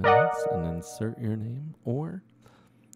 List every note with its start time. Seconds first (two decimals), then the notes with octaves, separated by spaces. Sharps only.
0.04 A#4 D5 D#5 F#5